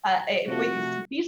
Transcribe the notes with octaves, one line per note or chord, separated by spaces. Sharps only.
C3 F3 A3 F#4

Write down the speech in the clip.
Ah, é, foi, fiz